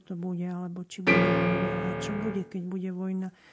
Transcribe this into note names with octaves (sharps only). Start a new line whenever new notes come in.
D#1 F3 C#4 B6 D7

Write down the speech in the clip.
to bude, alebo či bude vojna a čo bude, keď bude vojna.